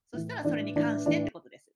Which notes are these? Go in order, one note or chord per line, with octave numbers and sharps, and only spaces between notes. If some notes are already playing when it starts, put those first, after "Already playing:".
A2 E3
A2 E3 D4
A2 E3 D4
A2 E3 D4